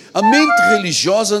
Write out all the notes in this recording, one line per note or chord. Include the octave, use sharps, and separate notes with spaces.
A5
G5
D6
F5